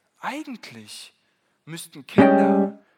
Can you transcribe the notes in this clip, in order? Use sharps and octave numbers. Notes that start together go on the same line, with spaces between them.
G3 G#3 C#4 D#5 G5